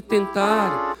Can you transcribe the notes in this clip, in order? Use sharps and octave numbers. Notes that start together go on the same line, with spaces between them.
E4 G4
C#4 D4 F4 G#4 A4 D5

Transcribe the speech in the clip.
tentaram,